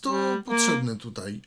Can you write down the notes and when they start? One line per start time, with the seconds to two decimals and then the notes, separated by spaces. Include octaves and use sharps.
0.07 G3
0.48 A#3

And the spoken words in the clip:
to potrzebne tutaj,